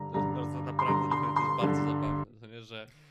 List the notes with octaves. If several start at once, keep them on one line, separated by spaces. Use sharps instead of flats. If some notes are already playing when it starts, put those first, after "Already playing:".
Already playing: G2 D3 A#5
G2 D3 A#5
C6
G2 D3 A#5
C6
C6
G2 D3